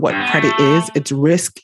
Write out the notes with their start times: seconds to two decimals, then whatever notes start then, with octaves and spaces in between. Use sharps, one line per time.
0.10 G2
0.20 B3
0.29 A3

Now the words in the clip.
what credit is it's risk